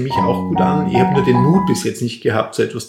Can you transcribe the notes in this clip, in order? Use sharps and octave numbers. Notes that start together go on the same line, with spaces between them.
A#5
F#2 G#5 B5
F#3 F#5 A#5
F#3 F#5 A#5
G#5 B5
F#3 G#5 B5
G#5 B5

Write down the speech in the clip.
mich auch gut an, ich habe nur den Mut bis jetzt nicht gehabt, so etwas